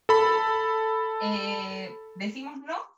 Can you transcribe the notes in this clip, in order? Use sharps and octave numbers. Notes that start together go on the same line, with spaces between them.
A4 B5